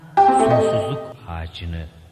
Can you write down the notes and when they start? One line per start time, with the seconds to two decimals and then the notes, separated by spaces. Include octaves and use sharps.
0.17 G4
0.28 C4
0.39 A3
0.50 D#5